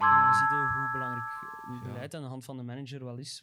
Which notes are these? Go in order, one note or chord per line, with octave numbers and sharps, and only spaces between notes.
A5 C6 D6 E6 G#6